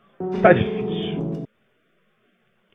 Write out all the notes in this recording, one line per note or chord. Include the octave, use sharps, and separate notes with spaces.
F#3
G#3
A3
G#3
F#3
E3
E3
C#3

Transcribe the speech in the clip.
Está difícil.